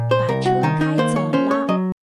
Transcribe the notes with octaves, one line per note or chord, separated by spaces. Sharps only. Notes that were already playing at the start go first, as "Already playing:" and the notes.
Already playing: A#2
C5
C2 A#4
F#4
D#3 D#4
D#4
A#3 C5
C#5
C#4 C5
C#5
F#3 D#5